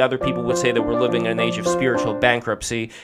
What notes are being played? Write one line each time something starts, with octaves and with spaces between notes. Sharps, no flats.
F3 D5
F4 C5
D4
D5
F3
F3 D5
F4 C5
D4 C5